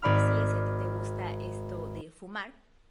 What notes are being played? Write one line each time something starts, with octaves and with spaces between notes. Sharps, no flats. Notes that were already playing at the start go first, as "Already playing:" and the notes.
G#1 D5 B5 F6